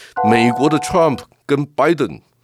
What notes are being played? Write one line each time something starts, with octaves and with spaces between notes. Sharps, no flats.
B4 F5 F#5 A5 C6 F#6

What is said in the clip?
美国的 Trump 跟拜登